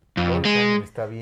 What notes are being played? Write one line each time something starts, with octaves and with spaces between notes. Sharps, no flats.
F2
G#3